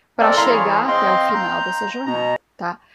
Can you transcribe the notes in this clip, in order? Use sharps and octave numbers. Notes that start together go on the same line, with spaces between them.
G#3 C4 A4 A#4 D5
E4 E5 F5 A#5 C6
E3 G#4 C#5
C4 D#5 F5 G5 C6
A#5 G6
B2 A#5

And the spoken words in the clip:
para chegar até o final dessa jornada, tá?